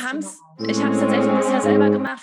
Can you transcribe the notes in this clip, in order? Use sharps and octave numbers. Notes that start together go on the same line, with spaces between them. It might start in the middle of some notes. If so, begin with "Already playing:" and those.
A2 G#3 C4 C#4
G#2